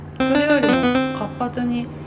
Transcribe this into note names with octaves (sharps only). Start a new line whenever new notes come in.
C4
D4
D4
D4
B3
C4
B3
C4